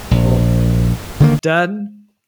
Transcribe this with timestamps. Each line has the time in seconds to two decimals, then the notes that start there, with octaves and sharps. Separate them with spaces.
0.11 A#1
1.20 D3 D#3 A#3